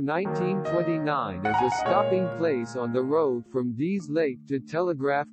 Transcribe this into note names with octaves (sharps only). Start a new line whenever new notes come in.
D#3 F#3 A#3
D#5
F#5
A#5
G#5
F#5
D#5
A#2 G#3 C#5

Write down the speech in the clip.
1929 as a stopping place on the road from Dease Lake to Telegraph